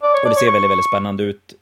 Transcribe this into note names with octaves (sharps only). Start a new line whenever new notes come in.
D5
C#5
D5
C#5
C#6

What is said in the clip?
Och det ser väldigt, väldigt spännande ut.